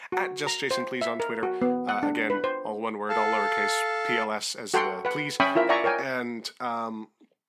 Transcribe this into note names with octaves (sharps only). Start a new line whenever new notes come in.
F#4
A#5
C5
E5
A#4
F#4
B3
F#5
D4
B4
C5
A4 F5 A5
F#4 A4 F#5 G5 C6
B4 F#5
C#4 E5 G5 B5 C#6 D#6
E4 F4 A#4 E5
D5 E5 F#5 G#5 A#5 C#6
A#4 C#5 G5 G#5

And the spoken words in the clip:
at Just Jason Please on Twitter. Uh, again, all one word, all lowercase, PLS as the please. And um,